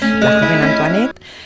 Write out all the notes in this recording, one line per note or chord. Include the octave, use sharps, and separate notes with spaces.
A3 C#4
G#3
E4
C#4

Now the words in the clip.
La joven Antoinette